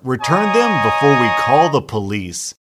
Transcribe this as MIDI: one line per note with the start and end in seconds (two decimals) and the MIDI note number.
0.22 1.71 73
0.22 1.71 75
0.22 1.71 80
0.22 1.71 82
0.22 1.71 85
0.22 1.71 87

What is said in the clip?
Return them before we call the police.